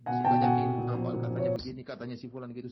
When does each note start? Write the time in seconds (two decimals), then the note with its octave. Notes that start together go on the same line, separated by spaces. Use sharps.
0.06 B2 F#5 G#5
0.25 B2 G5 A5
0.42 B2 F#5 G#5
0.59 B2
0.78 A#2
0.95 F3
1.13 A#2
1.31 F3
1.38 C#5